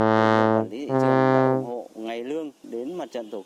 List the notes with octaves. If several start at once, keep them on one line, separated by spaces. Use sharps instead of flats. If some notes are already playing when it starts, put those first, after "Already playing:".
Already playing: A2
C3